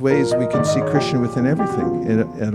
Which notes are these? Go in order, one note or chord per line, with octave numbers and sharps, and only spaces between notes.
A#2 F3 A#4
D#5
G#2 D#3 D5
D#5
C#5
A#2 F3 G4
E2 C3 E3
G4
F#4
E2 C#3 F3 F4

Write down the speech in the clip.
ways we can see Krishna within everything at, at